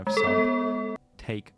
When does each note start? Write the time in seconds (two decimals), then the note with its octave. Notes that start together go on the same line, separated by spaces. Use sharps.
0.07 G#3
0.17 A4
0.27 B3